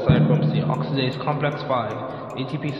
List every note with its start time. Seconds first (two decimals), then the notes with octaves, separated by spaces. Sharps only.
0.09 D3 D#3 G3 A#3